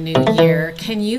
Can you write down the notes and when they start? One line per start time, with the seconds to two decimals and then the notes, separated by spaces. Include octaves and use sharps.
0.15 C3
0.27 A3
0.38 E3